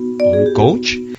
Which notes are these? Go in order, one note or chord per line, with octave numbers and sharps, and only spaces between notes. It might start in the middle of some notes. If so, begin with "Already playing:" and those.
Already playing: B3 D#4 F#4
D5
G#4
G4